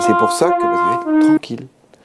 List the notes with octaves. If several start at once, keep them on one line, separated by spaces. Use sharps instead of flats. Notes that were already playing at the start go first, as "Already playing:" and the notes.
Already playing: F4
F4
D#4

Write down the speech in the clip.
C'est pour ça que. Parce qu'ils vont être tranquilles.